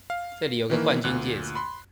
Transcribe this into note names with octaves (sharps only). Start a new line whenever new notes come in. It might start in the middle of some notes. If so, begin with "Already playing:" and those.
F5
D#3 E3 A#3
D2 A#2 F#6
B5 C6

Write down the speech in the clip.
这里有个冠军戒指，